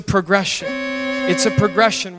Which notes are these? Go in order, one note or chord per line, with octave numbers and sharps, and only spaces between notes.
C4 C#5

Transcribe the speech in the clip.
progression. It's a progression